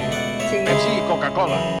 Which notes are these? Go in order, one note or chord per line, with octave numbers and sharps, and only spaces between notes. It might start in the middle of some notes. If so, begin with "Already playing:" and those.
Already playing: C#2 B2 A3 D4
D5 F#5
C#5 E5
C#2 C#3 G#3 C#4 E4 G#4
F#2 C#3 E3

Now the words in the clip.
sí. Sí. Pepsi i Coca-Cola.